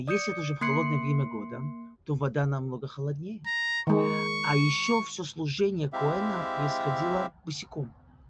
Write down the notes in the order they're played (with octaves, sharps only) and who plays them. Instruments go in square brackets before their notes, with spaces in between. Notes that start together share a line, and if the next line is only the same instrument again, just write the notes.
[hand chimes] D5 D#6 G6 C#7
A#3 C6 F#6 C7 C#7
[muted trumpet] A#5
[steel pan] D#3 G#3 [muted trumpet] C#6
[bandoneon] G#3 C4 E4 G4 E5 F5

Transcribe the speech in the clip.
если это уже в холодное время года, то вода намного холоднее. А еще все служение Коэна происходило босиком.